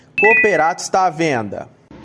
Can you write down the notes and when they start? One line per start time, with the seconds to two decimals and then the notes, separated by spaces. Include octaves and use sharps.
0.18 E7
0.24 B6
0.31 D#7
0.37 B6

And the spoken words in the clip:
Cooperato está à venda?